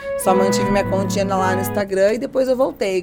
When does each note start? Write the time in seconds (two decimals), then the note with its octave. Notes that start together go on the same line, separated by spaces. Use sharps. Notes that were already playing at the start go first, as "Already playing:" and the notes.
Already playing: C#5
0.24 B2 G#3 B3 B4
0.80 A2 F#3 B3
1.37 G#2 G#3 B3 G#4